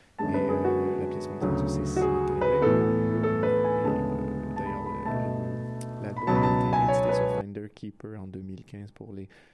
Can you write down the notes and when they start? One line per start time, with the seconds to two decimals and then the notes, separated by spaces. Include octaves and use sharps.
0.18 F#2 D3 G#3 B3 A5
0.34 B4
0.49 G#4
0.65 F#4
1.41 D2 C#3 F#3
1.96 F#4
2.01 G#4
2.41 B4
2.62 A2 E3 B3 A4
3.23 A4
3.43 B4
3.64 G#5
3.84 D2 C#3 G#3 B3 A5
4.56 A5
4.66 B5
4.86 B5
5.05 B2 A3 A5
6.17 B5
6.27 C#2 B2 F#3 B3 A5
6.35 B5
6.43 A5
6.73 G#5
6.88 C#5
7.09 B4